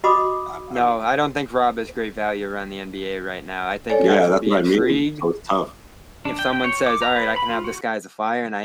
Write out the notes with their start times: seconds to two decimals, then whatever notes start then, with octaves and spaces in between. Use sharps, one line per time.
0.04 F#4 D#5 B5 C6 D6 D#6
3.90 A4 C#5 D5 G#5
6.25 D4
6.39 G5
6.53 G5
6.64 C#5
6.86 D6
7.02 A#5
7.16 B4
7.36 B5
7.49 F4
7.64 F#4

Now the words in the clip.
Not, no, I don't think Rob has great value around the NBA right now. I think yeah, that's what. I mean. So it's tough. If someone says, "All right, I can have this guy as a flyer," and I